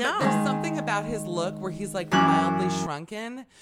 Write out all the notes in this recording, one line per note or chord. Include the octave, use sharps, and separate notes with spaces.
D#3 G#3
F#2 E3 C#4 D6 F#6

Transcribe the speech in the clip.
But No. there's something about his look where he's like mildly shrunken,